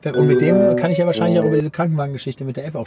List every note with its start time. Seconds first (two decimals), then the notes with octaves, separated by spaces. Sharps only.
0.14 B2 F#4
0.31 G4
0.47 B2 D5
0.81 C#5
1.15 A2
1.42 A4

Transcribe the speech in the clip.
Und mit dem kann ich ja wahrscheinlich auch über diese Krankenwagengeschichte mit der App auch